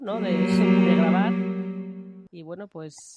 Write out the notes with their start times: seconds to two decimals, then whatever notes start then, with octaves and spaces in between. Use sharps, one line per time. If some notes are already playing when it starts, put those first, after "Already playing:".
0.11 F#3 G3 A#3